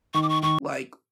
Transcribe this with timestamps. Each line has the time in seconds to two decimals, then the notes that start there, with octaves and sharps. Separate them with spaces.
0.14 D#3 C#6
0.23 D6
0.29 C#6
0.42 D#3 C#6